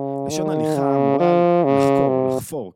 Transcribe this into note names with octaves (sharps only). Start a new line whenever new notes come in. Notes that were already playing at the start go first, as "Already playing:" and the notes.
Already playing: C#3
D#3
C#3
F3
C#3
C3